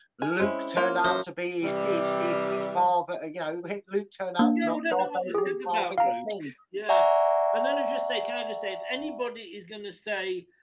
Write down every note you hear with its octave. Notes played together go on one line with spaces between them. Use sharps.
G#5
G#3 C4 C#4 E4
A#3 F4
F#2 C5
C3 E3 G3
A#3 D4
B4
G4 G#4
F5 A#5
D5 E5 F#5 G#5 A#5 C#6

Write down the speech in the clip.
Luke turned out to be his, his, his, his father. You know, Luke turned out Yeah, not not what being they his said father, about Luke. Yeah, and then I just say, can I just say, if anybody is going to say,